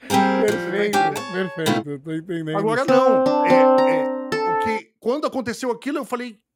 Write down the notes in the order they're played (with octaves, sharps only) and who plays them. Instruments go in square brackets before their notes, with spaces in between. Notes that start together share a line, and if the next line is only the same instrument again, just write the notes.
[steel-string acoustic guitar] G3 A#3 C4 G#4 A#4
F3 G3
C#4 D4 G4
C#5 A5
B2 D#3 A3 E4 F4
[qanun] C4
D4
C4
A#5
A4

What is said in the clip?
Perfeito, tá perfeito. Tô entendendo. Agora isso. não. É, é, o que, quando aconteceu aquilo, eu falei,